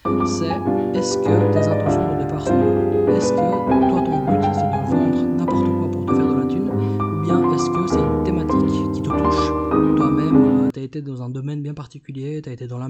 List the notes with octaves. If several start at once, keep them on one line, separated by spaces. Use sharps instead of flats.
G2 F3 G#3 C4 D6
D6
G#5
B2 G3 D4 F4
B4
G4
G#2 G3 D4 F4 G#4
B4
D#5
D5
D2 D3 G3 D4 F4
G2 F3 C4 F4 C5
G#4
G4
G#4
B2 G#3 D4 B4
B4
F5
B5
C2 B2 G3 C4 G#5
G5
G#5
G5
G2 D3 G#3 F5
G5
F5
G#5
F2 C3 F3 B3 D4
G2 F3 C4 B5
F2 D3 G3 B3 D4 D6
G#2 G3 C4
D6
D3 F3 C4 F4 D6
C6
D6
D6
D#2 D#3 G#3 B3 D#4
G2 D#3 G3 C4 C6
D#2 D#3 G3 D4 D6
C6
D6
F2 D#3 G#3 B3 D#4 D#6
D6
F2 D3 G#3 D4